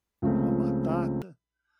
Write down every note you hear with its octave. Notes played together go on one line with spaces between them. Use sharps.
C#2 C#3 F3 A3 C4